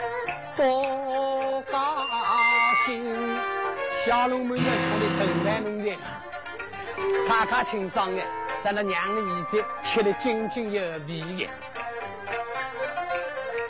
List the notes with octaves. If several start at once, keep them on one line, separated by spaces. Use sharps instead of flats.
F7
D6
C7
C#7
C#7
G4
C#5
E3 C4
G4 B5
E4 A4 A#4
C5 D5 D6
D4 F5 G#5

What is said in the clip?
多高兴！小龙门的可里藤丸弄的，卡卡清爽的，在那娘的儿子吃的津津有味的。